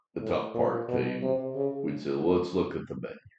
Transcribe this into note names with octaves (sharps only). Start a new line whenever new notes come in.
A2
A#2
B2
C3
C#3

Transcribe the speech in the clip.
the tough part came. We'd say, well, let's look at the menu.